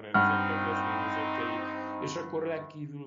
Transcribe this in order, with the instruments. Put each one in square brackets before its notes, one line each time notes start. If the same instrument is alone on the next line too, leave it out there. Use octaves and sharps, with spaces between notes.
[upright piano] G2 F#5 [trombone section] C4 D#4 [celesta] F6